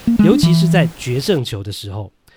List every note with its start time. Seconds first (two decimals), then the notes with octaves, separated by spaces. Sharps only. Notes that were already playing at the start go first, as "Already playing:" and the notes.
0.07 A#3
0.19 G#3
0.31 D4
0.43 E3